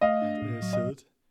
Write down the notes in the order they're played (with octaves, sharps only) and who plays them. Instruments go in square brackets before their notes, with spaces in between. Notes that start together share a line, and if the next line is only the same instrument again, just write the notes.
[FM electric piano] A3 [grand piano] D#5 F5
[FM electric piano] D4
A2
F#3
[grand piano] D#5